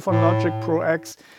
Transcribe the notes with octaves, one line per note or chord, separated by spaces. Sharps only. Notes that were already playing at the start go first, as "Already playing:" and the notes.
A2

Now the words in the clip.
von Logic Pro X.